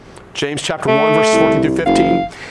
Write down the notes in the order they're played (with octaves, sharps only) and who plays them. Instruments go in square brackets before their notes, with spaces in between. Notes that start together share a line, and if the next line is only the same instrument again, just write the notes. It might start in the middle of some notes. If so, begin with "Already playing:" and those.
[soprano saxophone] A3
[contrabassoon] C2
[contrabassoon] F#1 [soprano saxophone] F5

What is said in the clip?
James chapter 1, verses 14 through 15.